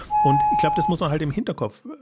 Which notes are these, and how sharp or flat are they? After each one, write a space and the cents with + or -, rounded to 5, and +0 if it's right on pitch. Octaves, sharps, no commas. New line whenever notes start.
G#5 +25